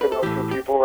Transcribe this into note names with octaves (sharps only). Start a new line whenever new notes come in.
B4
A4
A2 E3 G4
G4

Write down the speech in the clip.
to know two people.